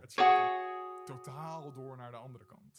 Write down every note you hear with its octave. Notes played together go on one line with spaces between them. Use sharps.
F#4 G#4 C#5